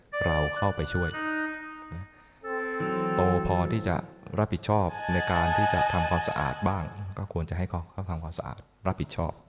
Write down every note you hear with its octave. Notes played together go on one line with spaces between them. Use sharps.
D5
F#6
D#4
C4 A4
E3 F#3
D#5 F#5 G#5 A5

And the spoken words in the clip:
เราเข้าไปช่วยโตพอที่จะรับผิดชอบในการที่จะทำความสะอาดบ้างก็ควรจะให้เขาเขาทำความสะอาด รับผิดชอบ